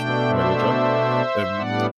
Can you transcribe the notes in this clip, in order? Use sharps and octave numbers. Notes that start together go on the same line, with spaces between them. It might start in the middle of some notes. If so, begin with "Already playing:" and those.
Already playing: B2 A3 D4 G5
C5 E5
A2 G3 B3 D4 D5 F#5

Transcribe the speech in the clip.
Manager. Ähm,